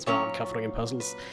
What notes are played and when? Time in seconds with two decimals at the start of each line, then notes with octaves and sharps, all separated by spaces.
0.06 A#2 F#3 C#4 C#5
1.00 B4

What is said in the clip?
som har hva for noen puzzles.